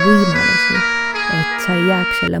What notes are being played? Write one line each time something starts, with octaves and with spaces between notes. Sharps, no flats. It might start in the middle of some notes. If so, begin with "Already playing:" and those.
Already playing: A#3 E4 C#5
B4
A#4
G#4
A#4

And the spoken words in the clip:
võimalusi, et sa ei jääks selle